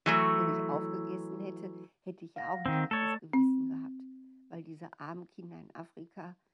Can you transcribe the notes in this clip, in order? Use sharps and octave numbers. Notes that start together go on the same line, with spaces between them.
E3 F#3 A3
F5 F#5 A#6
D#3 C4
A3 A4 C#5 A6
C4